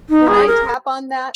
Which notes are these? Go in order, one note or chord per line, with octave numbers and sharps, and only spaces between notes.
D#4
G#4
A#4